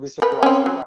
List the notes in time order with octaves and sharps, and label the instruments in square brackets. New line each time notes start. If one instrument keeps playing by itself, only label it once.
[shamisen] A#4 B4
C4 C#4
F#3